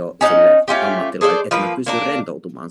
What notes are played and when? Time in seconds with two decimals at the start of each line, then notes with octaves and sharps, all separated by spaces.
0.21 C#4 D#4 F5 F#5
0.68 A3 C#4 F4 G4
1.21 G#4 A4 C5 D5
1.51 F3 A#3 B4
1.86 A#3 D4 A#4